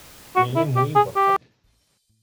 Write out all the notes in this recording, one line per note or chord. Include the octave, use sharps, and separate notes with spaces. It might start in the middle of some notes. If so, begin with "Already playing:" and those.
F#4
E4
G4
G#4
G4